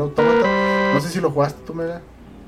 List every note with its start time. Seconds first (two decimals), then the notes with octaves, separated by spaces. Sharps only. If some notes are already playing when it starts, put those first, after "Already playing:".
0.19 A#3 A#4 B4
0.44 G3 C5 B5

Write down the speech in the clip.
Automata. No sé si lo jugaste tú, Mega.